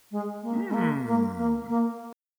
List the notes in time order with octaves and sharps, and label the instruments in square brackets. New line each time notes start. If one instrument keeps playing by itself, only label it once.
[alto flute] G#3
A#3
G#3
A#3
A#3
A#3
A#3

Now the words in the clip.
hmm,